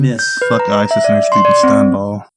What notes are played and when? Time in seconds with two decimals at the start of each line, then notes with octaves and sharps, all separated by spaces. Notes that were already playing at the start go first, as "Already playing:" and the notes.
0.19 G6
0.42 B4
0.60 A#5
0.91 E5
1.04 D5
1.32 C6
1.45 D5
1.63 C4